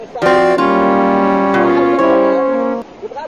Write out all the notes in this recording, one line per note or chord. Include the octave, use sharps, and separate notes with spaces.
F3 C4 F#4 D5
D#3 F#3 G3 A#3 C#4 F4
B2 A#3 B3 F4
G3 E4 C5 C#5
A#3